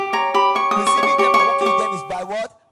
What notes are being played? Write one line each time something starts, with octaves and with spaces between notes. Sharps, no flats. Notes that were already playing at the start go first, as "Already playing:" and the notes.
Already playing: G4
C#5 A#5
G4 B5
C#5 C#6
D#6
G4
C#6
C#5
C#6
G4 C#6
C#6
C#5
G4
C#6